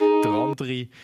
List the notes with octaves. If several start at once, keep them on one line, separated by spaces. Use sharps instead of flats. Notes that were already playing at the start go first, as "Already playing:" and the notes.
Already playing: D#4 G#4